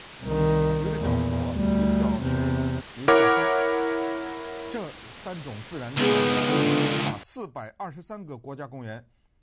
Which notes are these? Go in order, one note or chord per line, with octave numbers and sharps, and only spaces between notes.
C2 D#3
E2 A#2
D2 G3
E2 C3
E4 A#4 C#5 F#5 D6
C#2 D#3 G#3 B3 G#4
D3 D4 F4